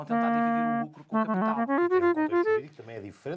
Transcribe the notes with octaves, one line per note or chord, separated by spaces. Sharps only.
A#3
A3
A3
F#3
A3
A#3
C#4
F4
F#4
F4
D#4
F4
A4